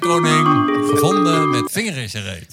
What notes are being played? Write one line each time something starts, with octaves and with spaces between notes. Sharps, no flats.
F4 D6
B3
D#6
D6
D4 C#6
G#4
A4 D6
D4 D#6
F#4 D6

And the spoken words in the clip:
Martijn Koning, gevonden met vinger in zijn reet.